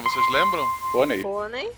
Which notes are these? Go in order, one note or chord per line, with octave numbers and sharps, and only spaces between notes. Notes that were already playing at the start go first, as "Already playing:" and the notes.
C6